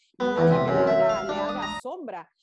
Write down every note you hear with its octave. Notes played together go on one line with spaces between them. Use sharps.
B3
E2
C3
F#2
E5
F5
D4
D#6
A#5